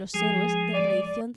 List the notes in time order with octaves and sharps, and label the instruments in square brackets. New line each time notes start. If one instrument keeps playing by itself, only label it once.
[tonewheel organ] F3 G#3 [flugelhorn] G#4
[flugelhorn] D5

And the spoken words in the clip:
los héroes de la tradición